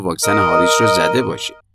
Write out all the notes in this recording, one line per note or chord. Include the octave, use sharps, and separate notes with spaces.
A#4 D#5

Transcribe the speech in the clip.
واکسن هاریش رو زده باشه.